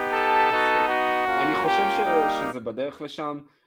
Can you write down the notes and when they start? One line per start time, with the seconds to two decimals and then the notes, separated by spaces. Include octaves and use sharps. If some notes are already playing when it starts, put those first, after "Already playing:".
Already playing: B3 D#4 G4
0.12 A4 A5
0.50 B3 D#4 F#4
0.88 F#4 F#5
1.26 A#3 C#4 F4
1.64 G4 G5
2.02 G3 A#3 D#4 G4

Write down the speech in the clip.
חסד. אני חושב ש, שזה בדרך לשם,